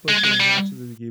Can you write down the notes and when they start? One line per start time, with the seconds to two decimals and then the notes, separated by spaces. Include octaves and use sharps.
0.09 G#3
0.24 G#3
0.40 G3